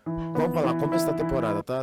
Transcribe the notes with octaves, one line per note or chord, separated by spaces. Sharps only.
E3
B3
E3
E4
E3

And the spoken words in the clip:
Vamos falar, começo da temporada, tá?